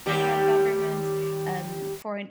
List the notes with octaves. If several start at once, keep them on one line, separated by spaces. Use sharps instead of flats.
D#2 G3 G4